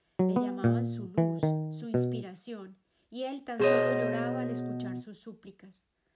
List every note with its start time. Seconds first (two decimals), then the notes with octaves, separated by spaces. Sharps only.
0.19 F#3
0.36 B3
0.64 A#2
1.18 E3
1.43 D#3
1.94 B2
3.60 B2 G#4 C5 C#5 D#5